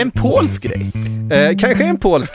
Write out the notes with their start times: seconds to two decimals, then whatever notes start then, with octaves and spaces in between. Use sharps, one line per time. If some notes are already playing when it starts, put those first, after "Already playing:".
0.16 A2
0.36 G2
0.67 A2
0.75 G2
0.95 A2
1.35 G3
1.75 G3